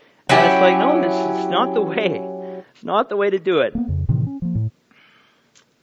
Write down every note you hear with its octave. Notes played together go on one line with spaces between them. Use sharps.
F#3 C#4 E4 G4
A#3 B3
F2 C#3
A2 C3 D#3 E3
C#4
F3 A#3
A2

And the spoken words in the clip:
And it's like, no, this is not the way. It's not the way to do it.